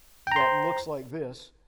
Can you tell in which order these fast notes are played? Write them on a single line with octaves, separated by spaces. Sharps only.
G5 A#5 C6 C5